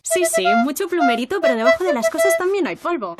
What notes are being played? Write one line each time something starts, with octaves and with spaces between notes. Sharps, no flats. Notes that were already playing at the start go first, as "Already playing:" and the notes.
E5
E5
E5
F5
F5
E5
E5
D5
E5
E5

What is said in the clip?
Sí, sí, mucho plumerito, pero debajo de las cosas también hay polvo.